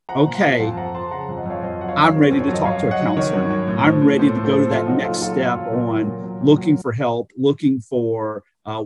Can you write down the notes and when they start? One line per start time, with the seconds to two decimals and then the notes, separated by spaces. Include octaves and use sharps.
0.09 F3 F#5 A#5
0.26 A#2
0.35 F#5 A#5
0.43 F3
0.60 F2 F5 A5
0.77 F2 F#5 A#5
0.94 F3 A5 C6
1.11 C#3 F#5 A#5
1.29 F2
1.37 D#5 F#5
1.46 F2 C#5 F5
1.63 F2 C5 D#5
1.79 F#3 F#5
1.88 C#5 F5
1.97 D#3
2.14 C3 A#4
2.28 F2 C5
2.40 C#5
2.48 F#3 D#5
2.65 F#2 C#5 F5
2.82 F#2
2.91 D#5 F#5
2.99 F#3
3.17 D#3 A#4 C#5
3.34 F#2
3.51 F#2
3.68 A2
3.85 F3
4.02 A2
4.19 F3 A4 C5
4.36 A2
4.44 A4 C5
4.53 F3
4.70 A#2 F4 A4
4.87 F#3 D#4 F#4
5.04 A#2 F4 A4
5.22 F#3 F4 A4
5.39 A#2
5.56 F#3
5.73 A#2 F#4 A#4
5.90 F#3
6.06 A#2
6.24 F#3
6.41 A#2
6.58 F#3